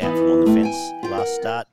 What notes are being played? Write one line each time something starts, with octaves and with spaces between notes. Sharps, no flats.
E3 B3 D#4
A3
G5 G#5
F4 G5
A#4 F#5